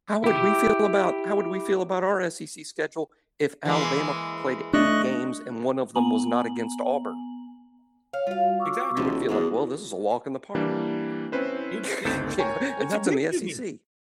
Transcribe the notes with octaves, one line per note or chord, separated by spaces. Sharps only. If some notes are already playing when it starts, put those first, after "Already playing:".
E4 G4
E3 G#3 A#3
A3 D4 D#5 C#6 F#6
B3 G#5 A#5 F#7
C#5 F5
G3 F4 F#4 F5
C#6 D6 E6
D#1 D3 E3 F3 F#4 G#4
E2 F#3 G#3 D4
E3 G3 A#3 D4
C4 C#4 E4 B4 C5
G1 C#2 C4 D#4 G6 A6
A#4 C#5 G5 G#5 A#5 C#6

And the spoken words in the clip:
How would we feel about how would we feel about our SEC schedule if Alabama played eight games and one of them was not against Auburn? Exactly. We would feel like, well, this is a walk in the park. It, it, you know, and that's in the SEC.